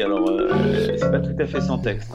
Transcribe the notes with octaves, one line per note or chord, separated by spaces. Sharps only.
D#4
E4
F4
F#4
F2 D3 G3 A#3 G4
G#4
A4
B4
D2 C#3 F3 C5
D2 D3 F#3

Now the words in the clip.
Alors, euh, c'est pas tout à fait sans texte.